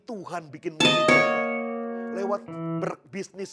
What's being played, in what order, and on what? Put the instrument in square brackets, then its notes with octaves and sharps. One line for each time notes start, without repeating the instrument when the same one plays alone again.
[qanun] D#5 A5
[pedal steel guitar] A#3 F#4 [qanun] C#5
[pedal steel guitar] E3